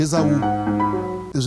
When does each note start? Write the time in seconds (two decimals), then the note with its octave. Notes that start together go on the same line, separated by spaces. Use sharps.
0.17 G#2
0.42 G#2 F#5
0.67 G#2
0.80 B5
0.93 F#3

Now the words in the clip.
Esaú. Deus